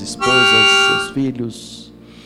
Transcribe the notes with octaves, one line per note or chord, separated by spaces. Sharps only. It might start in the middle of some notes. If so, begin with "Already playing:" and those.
G4 C#6 F6